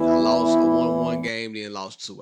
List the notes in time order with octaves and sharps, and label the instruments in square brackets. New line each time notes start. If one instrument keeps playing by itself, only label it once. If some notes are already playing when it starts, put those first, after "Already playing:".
Already playing: [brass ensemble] E2 E3 [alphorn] E4